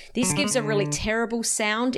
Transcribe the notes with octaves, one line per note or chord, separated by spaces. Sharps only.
F#3
D3
G3
G#3
D3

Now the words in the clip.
This gives a really terrible sound.